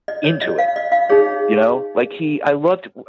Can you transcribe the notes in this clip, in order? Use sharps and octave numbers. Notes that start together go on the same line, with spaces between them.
D#5
C#5
D#5
F5
D#5
F5
D#4 G#4 C#5